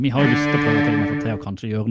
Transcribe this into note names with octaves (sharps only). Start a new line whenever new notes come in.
D3